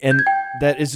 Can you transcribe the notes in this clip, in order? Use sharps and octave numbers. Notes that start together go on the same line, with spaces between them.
G6
G#6
G5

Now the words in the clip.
and that is